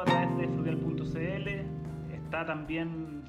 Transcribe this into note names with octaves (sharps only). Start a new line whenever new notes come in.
D#2 C3 F3 G4 A#5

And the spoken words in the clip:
a través de fluvial.cl está también